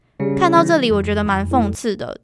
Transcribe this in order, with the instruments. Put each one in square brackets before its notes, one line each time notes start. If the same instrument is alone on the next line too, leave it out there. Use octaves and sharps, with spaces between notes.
[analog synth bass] C#3 [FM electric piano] G3
[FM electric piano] E3
F2
F2
[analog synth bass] A2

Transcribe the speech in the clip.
看到这里，我觉得蛮讽刺的。